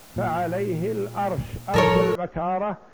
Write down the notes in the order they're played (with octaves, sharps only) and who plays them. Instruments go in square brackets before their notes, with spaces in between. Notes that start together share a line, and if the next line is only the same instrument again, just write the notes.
[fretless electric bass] A#2
[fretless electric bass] A2 F3 G3 [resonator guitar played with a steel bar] A4 A#4 C#5